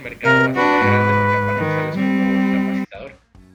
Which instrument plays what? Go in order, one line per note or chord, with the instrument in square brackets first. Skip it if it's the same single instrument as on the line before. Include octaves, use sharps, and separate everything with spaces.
[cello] C3 [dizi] A#4
[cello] D4 F#4 [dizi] B4
[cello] G#2
D#3
G3 C4